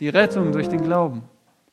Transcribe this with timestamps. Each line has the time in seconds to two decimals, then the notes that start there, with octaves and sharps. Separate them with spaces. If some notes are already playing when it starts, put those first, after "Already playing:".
0.20 C3 G3 C4 A#4
0.41 A4
0.62 F4
0.73 E4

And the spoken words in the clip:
Die Rettung durch den Glauben.